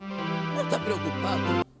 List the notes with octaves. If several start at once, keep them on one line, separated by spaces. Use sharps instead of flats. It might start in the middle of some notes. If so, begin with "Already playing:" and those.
Already playing: G3
C5
E3 G4 B4
D4
G2
C4
G4
F3 F4 A4